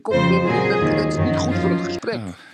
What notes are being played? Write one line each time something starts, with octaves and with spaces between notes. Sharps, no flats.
F2 C#3 F3 C5
A#2 F#3 G#4
D#2 D#3 F#3
F#2 D#3 F#3
F#2 F3 F4